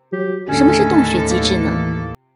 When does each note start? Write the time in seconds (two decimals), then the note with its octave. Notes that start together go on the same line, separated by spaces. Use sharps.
0.13 F#3 G4
0.49 D#2 A2 D3 C#4 A4
1.30 B1 A#3
1.61 E3